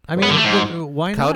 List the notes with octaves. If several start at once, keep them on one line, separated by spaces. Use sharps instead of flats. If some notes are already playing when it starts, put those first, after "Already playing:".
B3
D3
A3
G#2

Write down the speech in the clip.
I mean, but uh, why Kyle not?